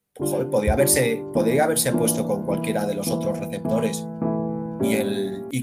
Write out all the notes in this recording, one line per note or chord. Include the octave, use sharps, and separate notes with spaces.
D3 G3 D4 F4
D3 G3 D4 F4
E3 A#3 D4 F4
E3 A#3 D4 F4
E3 A#3 E4
E3 A#3 E4
E3 A3 E4
E3 A3 E4
A#2 G3 C#4 E4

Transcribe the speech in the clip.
joder, podía haberse, podría haberse puesto con cualquiera de los otros receptores y, el, y,